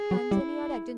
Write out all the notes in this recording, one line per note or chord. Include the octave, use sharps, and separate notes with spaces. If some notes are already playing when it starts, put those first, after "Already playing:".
Already playing: G#4
F#3
G3 E4